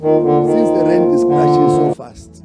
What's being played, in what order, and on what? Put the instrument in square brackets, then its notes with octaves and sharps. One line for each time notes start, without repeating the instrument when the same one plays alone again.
[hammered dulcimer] A#2 F3 A3 C4 [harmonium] D#3
[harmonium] D3
[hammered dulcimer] A#2 F3 A3 C4 [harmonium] D#3
[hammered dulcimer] A#2 F3 A3 C4
[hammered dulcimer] A#2 F3 A3 C4 [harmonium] D3
[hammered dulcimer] A#3 D#4 F#4